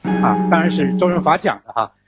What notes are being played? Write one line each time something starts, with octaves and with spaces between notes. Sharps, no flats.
F#3 G3 D#4 G#4 G#5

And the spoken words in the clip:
啊，当然是周润发讲的哈，